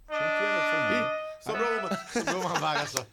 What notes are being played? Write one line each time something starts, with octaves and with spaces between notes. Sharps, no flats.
D4 D#5
B3 E5
E5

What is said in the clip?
Tinha um que era, eu falei, mas... Ih, sobrou uma. Sobrou uma vaga só.